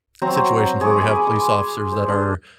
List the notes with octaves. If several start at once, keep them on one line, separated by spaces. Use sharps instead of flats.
F#3 C4 C5 A#5
G#4 C#6 D6
B4 G#5
C6
C5
D4